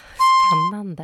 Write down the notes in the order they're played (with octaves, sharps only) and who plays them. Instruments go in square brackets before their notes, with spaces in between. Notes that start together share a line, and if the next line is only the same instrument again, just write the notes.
[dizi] C6